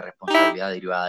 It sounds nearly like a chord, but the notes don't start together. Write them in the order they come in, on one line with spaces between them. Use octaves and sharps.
G4 D#4 E4